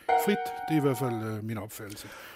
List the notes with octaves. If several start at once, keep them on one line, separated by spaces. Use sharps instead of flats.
A#4 F#5 G5 C7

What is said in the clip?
frit. Det er i hvert fald øh, min opfattelse.